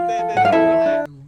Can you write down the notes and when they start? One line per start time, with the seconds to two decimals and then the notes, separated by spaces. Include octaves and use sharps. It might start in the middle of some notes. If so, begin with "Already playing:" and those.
Already playing: F4 F5
0.19 A4
0.37 F#5
0.45 F5
0.52 E4 A4 E5
0.86 D4